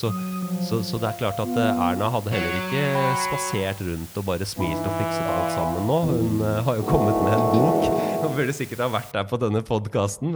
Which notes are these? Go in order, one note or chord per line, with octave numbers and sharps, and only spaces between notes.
F#3 D#6
F3
F5
B3 F4
F#3 C#5
C#6
G5 B5 C#7
G2 E3 D#4 B5
D5 F5 C6
E2 B2 F3
A#1 E2 G#2 E3 A3 F#4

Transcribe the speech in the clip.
Så så, så, det er klart at eh, Erna hadde heller ikke spasert rundt og bare smilt og fikset alt sammen nå. Hun uh, har jo kommet med en bok Hun burde sikkert ha vært der på denne podkasten.